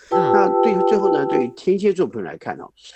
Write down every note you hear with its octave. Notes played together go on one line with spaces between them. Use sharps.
F4 G4 B4 G5 A5 E6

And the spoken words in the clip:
嗯。那对于最后呢，对于天蝎座朋友来看哦，